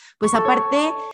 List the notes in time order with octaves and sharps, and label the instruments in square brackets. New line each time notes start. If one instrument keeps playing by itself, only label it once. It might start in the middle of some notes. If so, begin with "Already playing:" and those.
[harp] C#6
A4
C#5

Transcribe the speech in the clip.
pues aparte,